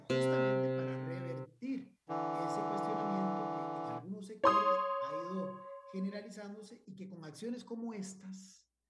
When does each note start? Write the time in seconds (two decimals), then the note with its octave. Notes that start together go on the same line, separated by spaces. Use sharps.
0.10 C3
2.09 D3 E3
4.44 C#5 C6 D#6